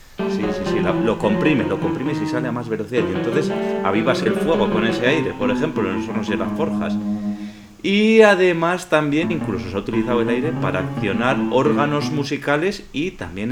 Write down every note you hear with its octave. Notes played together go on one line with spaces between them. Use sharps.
G3 A3
F#3 G#3
F3 G3
F3
E3 F#3
F#3
F3
E3 F#3
D#3 F3
D3 E3
D#3
D#3 F3
E3 F#3
F3 G3
G3 A3
E3
F3
F#3
G3
F#3 G#3
F#3 G#3
G#3
F3 G3
E3 F#3
C3
B2
A2
A2
G#2
A2
G#2
A2
A#2
A2
A2
B2
C3
C#3
D3
C#3
A#2
A#2
A2
A2
B2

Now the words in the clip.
Sí, sí, sí. lo comprimes, lo comprimes y sale a más velocidad. Y entonces avivas el fuego con ese aire, por ejemplo, en los hornos y en las forjas. Y además también incluso se ha utilizado el aire para accionar órganos musicales y también